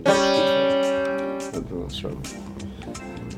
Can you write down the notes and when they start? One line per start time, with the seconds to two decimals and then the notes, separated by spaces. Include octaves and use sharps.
0.06 G3 C#4